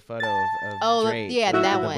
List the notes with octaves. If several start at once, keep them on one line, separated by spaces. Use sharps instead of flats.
A5 A6
E4 F#4 E5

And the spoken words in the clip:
photo of, of oh Drake yeah, when- that the one.